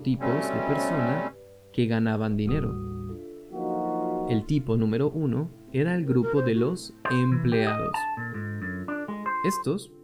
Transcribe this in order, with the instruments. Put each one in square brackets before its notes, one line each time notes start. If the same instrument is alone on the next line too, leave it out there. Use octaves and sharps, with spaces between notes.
[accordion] B2 G3 A3 C4 C#4
[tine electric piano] A1 D#2 A2 G3 F#4 D#6
[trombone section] F3 F#3 A#3 D#4 F4 F#4
[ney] A#4
A#4
C5
F#4
[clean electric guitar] C5
E3
G4
D#5
A5
A#2
G#2
F#2
D4
G#3
C5